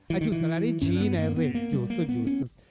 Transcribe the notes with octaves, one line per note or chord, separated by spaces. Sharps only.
E3
D#3
E3
G2 C#4
B3
A#3
B3
A#3
G3
A#3
B3
C#4